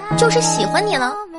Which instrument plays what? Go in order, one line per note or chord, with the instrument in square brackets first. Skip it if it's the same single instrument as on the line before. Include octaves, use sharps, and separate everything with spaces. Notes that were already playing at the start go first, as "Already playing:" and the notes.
[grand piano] E3 [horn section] D4 D#5 G#5